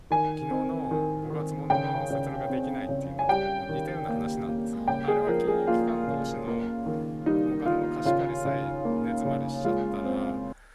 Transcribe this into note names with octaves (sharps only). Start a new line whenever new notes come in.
D#3 G#5
C4
D#3
D#3
C#3 G5
C#3
C4
C#3
G#5
G3 G5
D#3
A#3
A#3
C#3 G5
G#4
F3 A#4
G#4
A#3 F4
C#3
A#3
D#3
G3 D#4
D#3 F4
C#3 F4
C#3
A#3
C#3
G#3 F4
C4